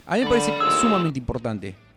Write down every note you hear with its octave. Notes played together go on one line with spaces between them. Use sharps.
D3 D5 B5
D#2 F4 G#4 E6